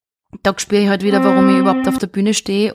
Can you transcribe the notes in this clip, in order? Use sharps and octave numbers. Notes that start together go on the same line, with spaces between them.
C4